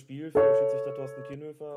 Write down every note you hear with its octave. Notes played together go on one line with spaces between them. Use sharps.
A4 C#5